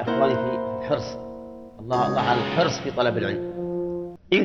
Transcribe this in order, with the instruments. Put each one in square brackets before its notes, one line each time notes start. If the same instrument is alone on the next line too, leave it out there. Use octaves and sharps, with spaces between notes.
[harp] A#3 E4 A#4 C5 F#5
[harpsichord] C#2 D#4 [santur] C#5 D#5 C6
[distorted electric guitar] B1 F#2 [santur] F4 G#4 B4
[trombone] F3
F3